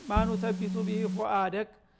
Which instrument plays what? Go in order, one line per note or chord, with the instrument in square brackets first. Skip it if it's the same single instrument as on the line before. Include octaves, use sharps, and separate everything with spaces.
[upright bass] F#3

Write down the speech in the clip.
ማኑ ተቢቱ ብሂ ፉአደክ